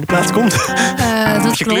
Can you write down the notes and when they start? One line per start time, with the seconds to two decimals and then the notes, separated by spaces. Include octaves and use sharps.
0.09 D#3 F#3 C4 C5
0.68 F#3 C4
1.26 D#3 A#3 C#4 A#4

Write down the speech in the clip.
in de plaats komt? Uh, dat Als je klopt.